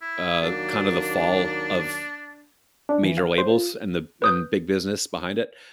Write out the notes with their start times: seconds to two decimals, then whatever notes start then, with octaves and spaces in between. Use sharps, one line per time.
0.01 E4
0.41 D#2 F#3 A#3 D4
2.89 D4
3.03 E3
3.18 F5
3.38 C5
3.50 F4
4.22 B4 D#6 G6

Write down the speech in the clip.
uh, kind of the fall of major labels and the and big business behind it.